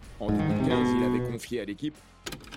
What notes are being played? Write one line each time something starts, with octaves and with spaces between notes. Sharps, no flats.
G#2
D#3
G#2
C3
B2